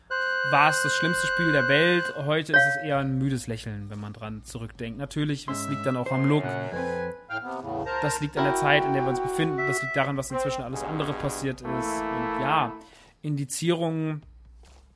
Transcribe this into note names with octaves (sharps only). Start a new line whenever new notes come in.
C5 F#6
C#5 F5
G#2 C#4 E5 C6
F#2 C5 C6
A#2 C#3 F#5
F2 C4 A4 B4 G#5
A2 F5 G5 F6
C3 B3
E2 A2 C#3
A#4 C5 A5 A#5
E4 F#4 A#4 G5
E5
C4
G2 B2 G#4
E3 A3 A#3 E4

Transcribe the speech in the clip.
war es das schlimmste Spiel der Welt. Heute ist es eher ein müdes Lächeln, wenn man dran zurückdenkt. Natürlich, es liegt dann auch am Look. Das liegt an der Zeit, in der wir uns befinden. Das liegt daran, was inzwischen alles andere passiert ist. Und ja, Indizierungen,